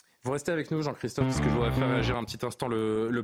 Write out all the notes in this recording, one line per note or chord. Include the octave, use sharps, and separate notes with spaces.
C3
D2
C2
C3
A#1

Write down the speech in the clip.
Vous restez avec nous, Jean-Christophe, parce que je voudrais faire réagir un petit instant le,